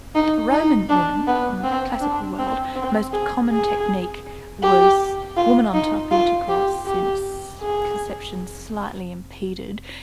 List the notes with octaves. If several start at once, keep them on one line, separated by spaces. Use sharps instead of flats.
D#4
D#4
D4
B3
C4
D4
C4
C4
G#4
G#4
G4
F4
D#4
F4
G4
G4
G#4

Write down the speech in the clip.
Roman women in the classical world, most common technique was woman on top intercourse since conception slightly impeded